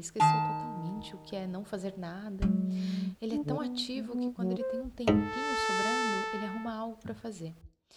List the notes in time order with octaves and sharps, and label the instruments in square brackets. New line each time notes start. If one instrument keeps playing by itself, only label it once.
[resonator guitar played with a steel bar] D#3 A5
[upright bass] F#3 G#3
[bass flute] D4
D3
B3
A3
B3
F#3
C5
[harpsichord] G#2 [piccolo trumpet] A4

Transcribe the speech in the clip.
esqueceu totalmente o que é não fazer nada. Ele é tão ativo que quando ele tem um tempinho sobrando, ele arruma algo para fazer.